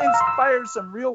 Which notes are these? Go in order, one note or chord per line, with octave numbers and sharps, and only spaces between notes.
F5
E6
A#5
C6
E6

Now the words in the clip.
inspired some real